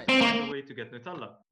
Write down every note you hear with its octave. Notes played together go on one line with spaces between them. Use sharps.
C4
A#3